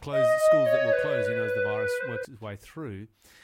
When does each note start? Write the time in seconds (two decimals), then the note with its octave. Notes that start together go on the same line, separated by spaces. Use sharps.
0.13 D#5
0.39 D#5
0.66 C#5
0.93 B4
2.00 C5